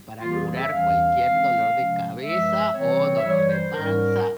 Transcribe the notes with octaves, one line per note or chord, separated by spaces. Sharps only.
F2 E3 G3 A#3 F4
G4
G#4
E5
E2 E3 G3 C#4 F5
C#3 E3 G#3 C4
C3 F3 G#3 C#4
G2 F3 G#3 E5
C3 E3 G3 C4 C#5
E5
G2 E3 G3 C#5
C5
G#2 G3 C#4 A#4